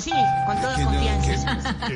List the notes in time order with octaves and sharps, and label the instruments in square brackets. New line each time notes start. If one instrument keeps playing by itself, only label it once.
[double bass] C3 [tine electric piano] G5
[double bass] C#2 G#3